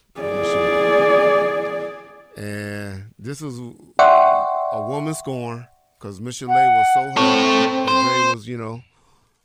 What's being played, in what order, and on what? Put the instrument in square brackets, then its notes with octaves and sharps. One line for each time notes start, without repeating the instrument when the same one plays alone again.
[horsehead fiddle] G#4 D5
[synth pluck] D5 E5 F#5 G5 C6 C#6
[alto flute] F#5
[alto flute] C4 [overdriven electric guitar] A4 C#5
[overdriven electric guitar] C5